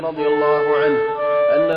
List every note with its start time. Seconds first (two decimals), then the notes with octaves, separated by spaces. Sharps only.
0.18 A4
1.17 D5